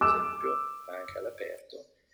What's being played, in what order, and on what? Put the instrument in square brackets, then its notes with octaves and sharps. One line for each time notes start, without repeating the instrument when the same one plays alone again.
[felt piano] D6 E6 E7